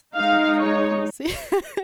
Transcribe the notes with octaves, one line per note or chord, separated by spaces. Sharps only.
G#3 D#4 F5
C#5